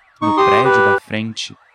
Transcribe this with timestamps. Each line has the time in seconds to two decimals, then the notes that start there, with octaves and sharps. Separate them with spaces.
0.22 D#4 C#6
0.37 G4 C6 D#6
0.65 G4 B4